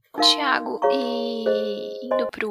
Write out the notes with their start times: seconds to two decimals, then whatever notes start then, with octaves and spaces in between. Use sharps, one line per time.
0.18 D#4 A#4 F5 C6
0.82 G#4 C#5 F5 A#5 C#6
1.46 G#4 C5 D#5
2.11 C5 D#5 G#5 C6